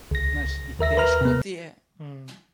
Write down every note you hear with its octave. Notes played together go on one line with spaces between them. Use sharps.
C#2 A#6
D#2 A#4 E5 A#6
B4 A#5 F6
C3 B3